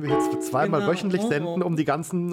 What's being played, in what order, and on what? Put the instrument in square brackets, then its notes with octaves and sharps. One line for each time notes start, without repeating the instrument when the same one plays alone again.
[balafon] D#4 F#4 A4 E5 G#5 C#6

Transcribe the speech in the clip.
wir jetzt zweimal genau. wöchentlich senden, um die ganzen